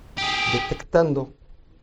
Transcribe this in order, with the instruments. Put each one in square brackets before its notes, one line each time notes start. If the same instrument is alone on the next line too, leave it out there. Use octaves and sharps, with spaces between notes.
[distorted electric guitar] G4 G#4